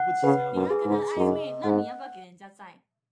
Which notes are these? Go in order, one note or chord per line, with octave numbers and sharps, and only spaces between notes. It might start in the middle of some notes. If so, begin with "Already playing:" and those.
Already playing: F#5
C#3 B4
F#2
G#4
G#2
F#2 D#5
G#2 F#5